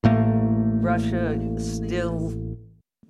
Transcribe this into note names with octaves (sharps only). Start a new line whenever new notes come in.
A1 A2 A3 A#3